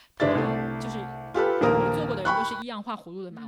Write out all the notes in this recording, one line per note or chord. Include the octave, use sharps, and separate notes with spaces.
G1 D4 E5 A6
C2 A3
F4 G4 A4 B4
A#1 D#2 A#3 A#4 A#5 D#6
G5 B5 C#6 F#6